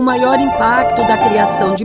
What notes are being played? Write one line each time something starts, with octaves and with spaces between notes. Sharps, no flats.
A5
F5
D5
F5
A5
G5
D5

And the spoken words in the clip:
maior impacto da criação de